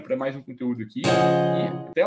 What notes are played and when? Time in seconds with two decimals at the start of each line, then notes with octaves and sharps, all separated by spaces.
1.04 C#3 F3 G#4 D#5 F#5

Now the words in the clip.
para mais um conteúdo aqui e até